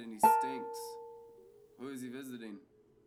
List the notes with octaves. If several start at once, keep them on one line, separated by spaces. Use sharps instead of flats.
A#4 A5